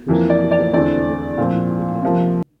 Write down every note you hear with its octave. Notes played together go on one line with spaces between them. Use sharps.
F2 E3 A#3
D5
D5
E2 D3 A3 C4 D5
A#2 F3 C4
C3 F3 A#3